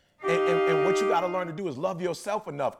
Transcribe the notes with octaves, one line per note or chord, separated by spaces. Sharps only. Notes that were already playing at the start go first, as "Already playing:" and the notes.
D#4 G4 F5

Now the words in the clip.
And, and, and what you gotta learn to do is love yourself enough.